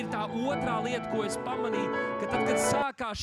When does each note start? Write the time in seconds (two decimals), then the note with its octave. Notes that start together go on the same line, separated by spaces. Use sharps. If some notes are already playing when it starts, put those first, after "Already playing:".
Already playing: A2 E3 B3 G5
0.10 A5
0.30 G5
0.45 E5
0.50 A2 E3 B3 F#5
0.62 G5
0.72 F#5
0.92 E5
1.11 B2 A3 C#4 E5
1.32 B4
1.52 A4
1.72 B2 A3 C#4 B4
1.93 C#5
2.29 G5
2.34 B2 A3 C#4 F#5
2.46 D5
2.54 E5
2.63 B4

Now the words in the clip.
ir tā otrā lieta, ko es pamanīju, ka tad, kad sākās